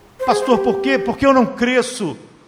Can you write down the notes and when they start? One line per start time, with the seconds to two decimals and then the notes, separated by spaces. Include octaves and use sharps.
0.20 C5
0.30 G#4
0.41 C5
0.51 G4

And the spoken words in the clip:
pastor, por quê? Porque eu não cresço